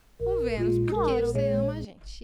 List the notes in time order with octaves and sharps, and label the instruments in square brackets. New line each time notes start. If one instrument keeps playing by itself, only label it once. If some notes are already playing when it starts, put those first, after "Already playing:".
[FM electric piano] A#1 [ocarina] A#4
[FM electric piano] A#2 G#3 [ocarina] F4
[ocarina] G#4
[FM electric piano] A#1 [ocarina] A#4
[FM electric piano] A#2 G#3 [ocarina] C#5